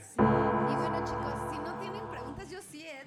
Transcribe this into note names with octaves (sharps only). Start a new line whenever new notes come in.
C#2 A2